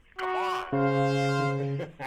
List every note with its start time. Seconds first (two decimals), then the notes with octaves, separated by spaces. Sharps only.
0.19 F#4
0.73 C#3 C5 F5